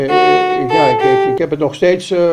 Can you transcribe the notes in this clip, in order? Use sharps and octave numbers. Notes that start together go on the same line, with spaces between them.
F#4
A4
G4